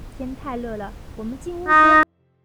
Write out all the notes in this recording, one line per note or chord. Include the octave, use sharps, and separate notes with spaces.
D#4